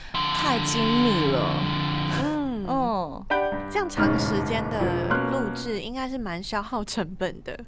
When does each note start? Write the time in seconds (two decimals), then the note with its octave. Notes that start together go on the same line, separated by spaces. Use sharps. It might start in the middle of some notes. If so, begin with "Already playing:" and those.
0.14 F2 D3
3.30 D4 G4 F#5 B5 G6 D7
3.52 G2
3.97 D1 B1 G#2 C#4 F6
4.80 E1 F3
5.10 B2 A#3 C#4 C6 F6 F#6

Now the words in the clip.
太精密了。嗯哦。这样长时间的录制应该是蛮消耗成本的。